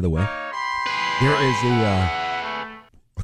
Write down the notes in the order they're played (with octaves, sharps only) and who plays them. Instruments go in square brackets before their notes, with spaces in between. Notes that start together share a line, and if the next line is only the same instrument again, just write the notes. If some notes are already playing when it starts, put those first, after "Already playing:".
[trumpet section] A#3 D#4 C#5
G4 B5 C6
[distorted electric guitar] G#4 B4
[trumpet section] E5 F#5
A3